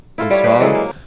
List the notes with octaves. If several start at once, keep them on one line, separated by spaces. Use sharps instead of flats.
E4 F4 A4
G3 C#5
G4 B4 C5 D#5
E3 F#3 G#3 A4
A#3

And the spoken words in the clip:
Und zwar